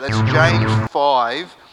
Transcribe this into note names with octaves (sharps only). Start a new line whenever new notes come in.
A2
C3
A2
A2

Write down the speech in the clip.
That's James 5